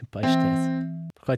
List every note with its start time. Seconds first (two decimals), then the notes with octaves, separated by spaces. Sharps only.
0.23 E3 C4